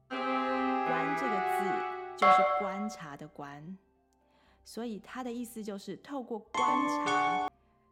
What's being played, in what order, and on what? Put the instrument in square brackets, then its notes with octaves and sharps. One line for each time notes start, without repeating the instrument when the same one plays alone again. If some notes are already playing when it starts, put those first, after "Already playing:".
[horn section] C4 [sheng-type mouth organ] G4 G#4 E5
[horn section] E3
F#4
[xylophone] D5 F#5 C#6 E6 C7
[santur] A5 [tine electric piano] C6 C#6
[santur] D4
[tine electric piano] G#4 F#5 C#6